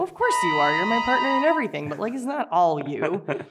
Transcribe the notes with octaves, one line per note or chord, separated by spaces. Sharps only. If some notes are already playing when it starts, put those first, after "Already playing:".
D#5 A#5 B5